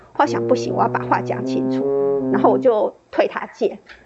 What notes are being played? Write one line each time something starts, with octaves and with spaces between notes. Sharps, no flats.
A#2
B2
C3
C#3
C3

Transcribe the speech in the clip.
后来想不行，我要把话讲清楚，然后我就退他件。